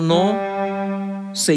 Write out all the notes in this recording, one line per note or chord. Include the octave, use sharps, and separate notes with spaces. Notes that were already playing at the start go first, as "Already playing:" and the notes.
G3